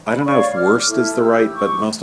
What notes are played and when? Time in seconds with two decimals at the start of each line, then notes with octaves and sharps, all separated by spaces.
0.06 B5
0.24 C#5 D5 F5 C#6
0.52 D6 F6
0.86 E4 A4
1.18 E4 G4 E6
1.53 C#6 D6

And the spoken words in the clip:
I don't know if worst is the right, but most